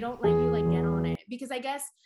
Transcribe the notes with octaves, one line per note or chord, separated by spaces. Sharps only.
E2 G#4
E2